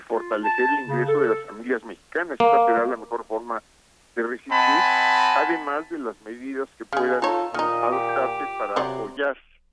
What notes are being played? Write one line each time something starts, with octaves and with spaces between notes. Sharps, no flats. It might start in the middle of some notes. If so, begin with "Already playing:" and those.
F4
A5
C#3
A4
A#3
C4 D#5 F#5 G#5 A5 B5
C#3 G#4
D#4 F4 A4 C#5
A#2 D#3 D#4 D#5
G4
C3 F#3 C5 D5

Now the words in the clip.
fortalecer el ingreso de las familias mexicanas. Esta será la mejor forma de resistir, además de las medidas que puedan adoptarse para apoyar